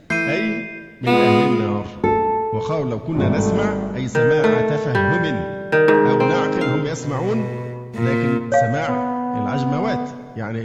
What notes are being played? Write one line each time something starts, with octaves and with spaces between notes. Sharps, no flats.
E3 A3 G6 C7 D#7
G#3 B3 F4
A4
G#1 G3 A3
D#3
A3
G3
D#3
G#2
C4
F5
B2
A#2
C#5 F5
B3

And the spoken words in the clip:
أي من أهل النار. وقالوا لو كنا نسمع أي سماع تفهم أو نعقل هم يسمعون لكن سماع العجموات يعني